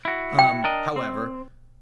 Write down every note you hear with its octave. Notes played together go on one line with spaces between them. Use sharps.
E4 F#4
G5
D4 A#4 D#5
C4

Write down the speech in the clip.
Um, however,